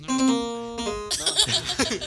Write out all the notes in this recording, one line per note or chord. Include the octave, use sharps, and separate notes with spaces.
C4
C4
A#3
A#3
G#3